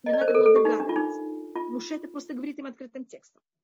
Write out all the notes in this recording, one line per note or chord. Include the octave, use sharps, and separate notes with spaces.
D#5
D5
C5
A#4
A4
A4
G4
D#4
D4
F4
D#4
F4